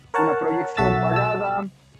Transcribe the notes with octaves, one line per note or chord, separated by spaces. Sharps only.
A#4 C#5 F#5 A5
B1 F#4 A4 E5 E6 A6
A5 E6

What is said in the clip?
una proyección pagada,